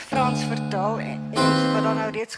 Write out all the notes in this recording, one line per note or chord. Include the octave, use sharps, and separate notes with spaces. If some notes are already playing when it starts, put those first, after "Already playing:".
D2 G#5
D#2 C4 G4 B4 C5 C6